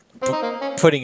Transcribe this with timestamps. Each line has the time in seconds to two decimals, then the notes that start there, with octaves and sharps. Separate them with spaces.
0.22 C4
0.33 D#4
0.43 A#3
0.61 C#4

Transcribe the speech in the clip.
p- putting